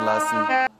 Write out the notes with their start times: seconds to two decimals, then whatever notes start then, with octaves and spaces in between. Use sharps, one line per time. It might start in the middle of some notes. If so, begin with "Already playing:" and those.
Already playing: D#4
0.50 C4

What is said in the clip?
lassen?